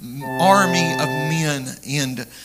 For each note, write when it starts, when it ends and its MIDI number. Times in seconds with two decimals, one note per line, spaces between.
0.23 1.36 48
0.23 1.50 81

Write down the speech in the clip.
army of men into,